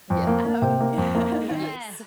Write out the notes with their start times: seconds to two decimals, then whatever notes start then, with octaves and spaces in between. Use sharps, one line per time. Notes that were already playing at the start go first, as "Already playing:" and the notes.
0.10 F2
0.27 A#3
0.46 A#3
0.62 C3 G5
0.81 A#3
0.98 F2
1.15 A#3
1.32 D#4
1.51 D#3